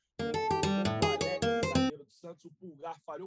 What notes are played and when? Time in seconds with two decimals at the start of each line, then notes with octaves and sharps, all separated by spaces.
0.19 A#3
0.34 A4
0.51 G4
0.63 G3
0.85 A2
1.02 G#4
1.21 C#5
1.42 A#3
1.63 C5
1.75 C4